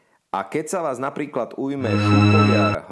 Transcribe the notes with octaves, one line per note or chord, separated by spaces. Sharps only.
G#2 E6